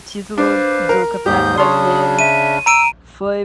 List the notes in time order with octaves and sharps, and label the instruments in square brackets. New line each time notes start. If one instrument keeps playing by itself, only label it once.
[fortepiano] D4 [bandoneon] B4 F5 [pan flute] C5
[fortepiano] A#4
[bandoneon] D#2 G#2 G6 [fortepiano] G4 [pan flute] D#6
[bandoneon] C#3 D4 [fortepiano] C#5 C6
[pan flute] E5 [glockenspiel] D#7
[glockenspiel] A#5 D7 D#7 [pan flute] E6